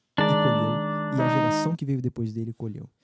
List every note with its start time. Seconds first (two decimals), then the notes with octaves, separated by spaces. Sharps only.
0.18 D#3 G#3 D4 D5 A#5
1.19 D#4